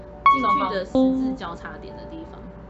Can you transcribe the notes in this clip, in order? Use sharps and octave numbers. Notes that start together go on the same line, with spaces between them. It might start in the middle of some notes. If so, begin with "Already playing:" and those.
C#6
C4